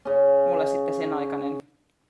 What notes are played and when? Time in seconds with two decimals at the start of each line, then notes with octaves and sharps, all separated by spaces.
0.05 C#3 C#4